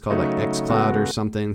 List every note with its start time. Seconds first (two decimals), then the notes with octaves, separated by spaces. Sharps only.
0.10 C#3 F#3 A3 D#4
0.69 C#3 G#3 B3 F#4 A4